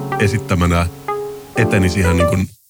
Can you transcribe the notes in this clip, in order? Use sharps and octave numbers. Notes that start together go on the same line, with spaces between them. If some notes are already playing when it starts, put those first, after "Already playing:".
Already playing: C#3 F#3 A3 C4
G4
G#4
F3 A3 D4 G4
B4
D5